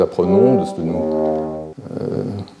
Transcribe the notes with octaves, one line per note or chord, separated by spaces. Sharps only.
G3
D#2